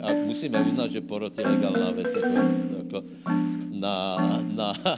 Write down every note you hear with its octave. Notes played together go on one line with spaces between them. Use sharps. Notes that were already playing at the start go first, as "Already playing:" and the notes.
Already playing: F3 B3
D4 D5
F3 G#3 B3 C#4 D4 C#5
C#5
F3 G#3 B3 C4 D4 C5
A#3 A#4
B4
A#4
B3 B4
F3 G#3 B3 C4 D4 C5
F3 G#3 B3 D4
F3 G#3 B3 D4